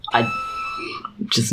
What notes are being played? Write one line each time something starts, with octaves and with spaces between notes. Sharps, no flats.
E6